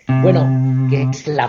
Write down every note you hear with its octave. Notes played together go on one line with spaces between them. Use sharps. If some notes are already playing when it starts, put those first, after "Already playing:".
C3